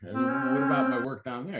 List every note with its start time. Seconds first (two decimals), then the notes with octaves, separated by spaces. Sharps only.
0.14 C4
0.29 C#4
0.42 C4
0.56 C#4
0.70 C4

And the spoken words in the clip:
I mean, what about my work down there?